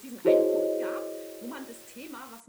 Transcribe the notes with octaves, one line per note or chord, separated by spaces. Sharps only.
E4 F#4 G#4 C5 C#5 D#5